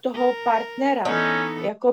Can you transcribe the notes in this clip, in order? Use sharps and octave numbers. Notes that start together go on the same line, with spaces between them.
A#4
E3 B3 C#4 D#4 A4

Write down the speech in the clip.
toho partnera, jako